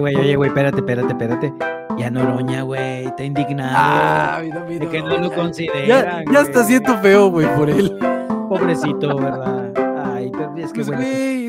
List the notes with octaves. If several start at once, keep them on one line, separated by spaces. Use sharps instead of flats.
G3
D4 A4
G3
B3 E4 G4
E4
B4 E5 G5
A3
C4 G4 B4 E5
E4
G4 D5 G5
F4
B4 D5 F5
B3
D4 F4 C5 G5
F4
C5 G5
E4
G4 C5
E4
A4 C5
G3
D4 A4
F4
A4 E5 G5
B3
D4 F4 B4 D5
G3
B3 F4 C5 E5
A3
C4 G4 B4
G3
C4 F4
G3
C4 G4 C5 E5
G3
D4 F4
E4
B4 E5 G5